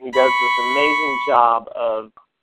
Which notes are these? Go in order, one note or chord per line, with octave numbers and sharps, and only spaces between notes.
B5 C#6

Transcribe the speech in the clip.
he does this amazing job of